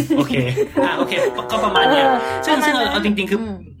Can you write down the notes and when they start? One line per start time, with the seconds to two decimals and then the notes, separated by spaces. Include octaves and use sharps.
0.75 B2 F#4 G4 A#5
1.75 C3 G4 A#4 G5 A#5 G6 G7